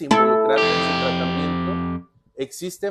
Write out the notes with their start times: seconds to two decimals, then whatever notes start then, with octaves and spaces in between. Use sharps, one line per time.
0.11 E4 A4
0.58 F2 G4